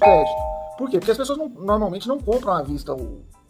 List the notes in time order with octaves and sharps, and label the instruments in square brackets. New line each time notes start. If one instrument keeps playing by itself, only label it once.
[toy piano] D#5 G5 A5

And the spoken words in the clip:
crédito. Por quê? Porque as pessoas não, normalmente não compram à vista o,